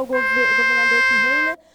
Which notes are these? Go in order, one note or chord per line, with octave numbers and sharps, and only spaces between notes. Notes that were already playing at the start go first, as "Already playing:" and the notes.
C5